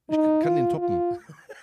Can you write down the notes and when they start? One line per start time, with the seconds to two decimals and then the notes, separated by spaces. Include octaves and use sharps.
0.10 D#4
0.43 F4
0.77 F4